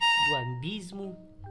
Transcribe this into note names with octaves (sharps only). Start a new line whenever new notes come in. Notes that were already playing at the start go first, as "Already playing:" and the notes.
Already playing: A#5